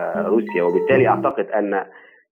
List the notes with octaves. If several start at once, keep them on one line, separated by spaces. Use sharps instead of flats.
G#3
A#5 B6
A4 A#5
B2 G3 F4 F#4
E4 D#5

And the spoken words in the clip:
روسيا. وبالتالي أعتقد أن آه،